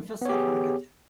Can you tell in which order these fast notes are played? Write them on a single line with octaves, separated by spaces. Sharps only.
B3 C#5 G4 G#4